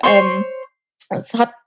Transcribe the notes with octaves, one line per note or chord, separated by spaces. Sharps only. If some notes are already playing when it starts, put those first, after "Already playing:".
C5 C#5 C6 C#6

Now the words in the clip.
Ähm, es hat